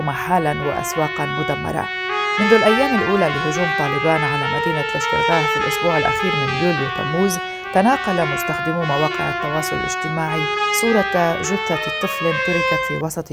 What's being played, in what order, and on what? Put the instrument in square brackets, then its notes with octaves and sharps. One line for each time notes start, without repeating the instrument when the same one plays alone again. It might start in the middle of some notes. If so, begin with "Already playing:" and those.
Already playing: [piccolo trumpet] F#4
F#4
F4
F#4
F#4
G#4
A4
G4
F4
F#4
G4
G#4
A4
A#4
A4
A#4
A4
G#4
A4
G#4
G4
F#4
G4
F#4
F4
F#4
F4
F#4
G#4
G#4
G4
F#4
A4
D#5
C#5
C5